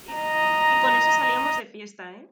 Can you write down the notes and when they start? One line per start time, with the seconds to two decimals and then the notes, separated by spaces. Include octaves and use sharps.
0.13 D#5 A#5